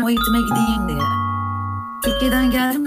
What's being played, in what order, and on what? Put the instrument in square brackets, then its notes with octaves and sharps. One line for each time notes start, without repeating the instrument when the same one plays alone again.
[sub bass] G#1 [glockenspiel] D#6 F6
[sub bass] C3 [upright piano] A#3 G5 G#5
[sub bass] A#1
[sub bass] G2 [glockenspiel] C#6 B6
[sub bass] G1 [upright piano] C#5 [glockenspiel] G#6 G7